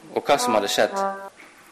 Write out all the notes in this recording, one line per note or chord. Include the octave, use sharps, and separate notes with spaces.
B3
G3